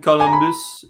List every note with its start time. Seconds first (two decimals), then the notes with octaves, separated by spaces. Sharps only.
0.20 G#5
0.26 A#5
0.33 B5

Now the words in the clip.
Columbus,